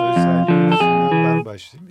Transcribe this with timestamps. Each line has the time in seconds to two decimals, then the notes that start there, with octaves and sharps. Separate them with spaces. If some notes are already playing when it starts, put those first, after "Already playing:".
Already playing: F4
0.16 F2
0.48 D3 F3
0.72 A4
0.80 F2 G#4
1.12 E3